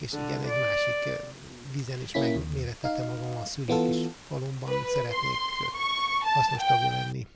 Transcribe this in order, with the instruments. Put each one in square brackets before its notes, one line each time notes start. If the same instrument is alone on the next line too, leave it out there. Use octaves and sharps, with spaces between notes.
[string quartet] D3
D5
[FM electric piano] A#3 C#4 E4 B6
D#2
D#4 F5
E3 B3 F4 A4
[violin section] B4
C6
C#6
A5
G5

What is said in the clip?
és igen, egy másik vízen is megméretette magam a szülők is falumban, szeretnék hasznos tagja lenni